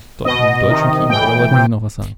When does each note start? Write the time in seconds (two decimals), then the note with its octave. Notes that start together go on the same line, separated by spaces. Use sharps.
0.25 B2 D#5
0.68 C3 D#3
1.09 A2 E3 G5
1.51 C3